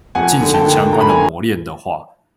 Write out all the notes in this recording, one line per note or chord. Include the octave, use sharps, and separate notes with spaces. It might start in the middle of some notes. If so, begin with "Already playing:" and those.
F2 F#5 G#5
D3
G5 A5
D3
D3 A#5
B5
G#5 A#5